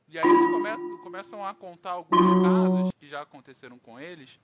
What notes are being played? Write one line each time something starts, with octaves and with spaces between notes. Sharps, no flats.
F4 B5
F#3 F4 C6 C#6